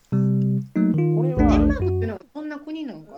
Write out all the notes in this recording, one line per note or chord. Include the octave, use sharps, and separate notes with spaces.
C3 G3
F#3 A3 A#3 D#4
D#3 F4
A1 D#2 A3 D4
F#2 F#4